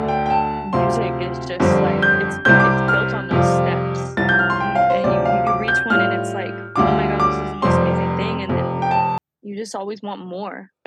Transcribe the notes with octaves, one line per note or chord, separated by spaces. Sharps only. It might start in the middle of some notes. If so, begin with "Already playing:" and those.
Already playing: D2 D3 A3 D4
G5
G5
A5
D2 C3 F3 C4 F4 C6
G1 F2 D3 G3 C4
G6
C2 C3 G3 C4 G6
D6
F6
F2 C3 G3 F4
C2 C3 F3 A6
G6
F6
C6
G5
F5
C5
D2 C3 F3 D5
F5
D6
G6
A2 G3 F4 F6
D2 D3 G3 F4 D6
D6
F1 F2 C3 G3 C4 C6
F1 F2 C3
G5
A5